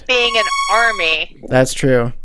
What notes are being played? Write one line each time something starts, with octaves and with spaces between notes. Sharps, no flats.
C#6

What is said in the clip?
it being an army, That's true.